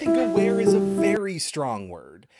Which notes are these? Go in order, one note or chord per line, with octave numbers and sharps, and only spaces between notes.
E4
G3
G3
E4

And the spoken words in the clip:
think aware is a very strong word.